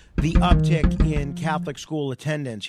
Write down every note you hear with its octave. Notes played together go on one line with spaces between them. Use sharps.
D#3
F3
D#3
F3
D#3
F3